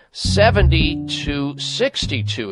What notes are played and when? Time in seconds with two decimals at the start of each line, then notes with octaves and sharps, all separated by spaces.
0.25 C2 F#2
0.58 D2 C3
0.80 F2 D3
1.27 C#3
2.03 G#2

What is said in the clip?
7262.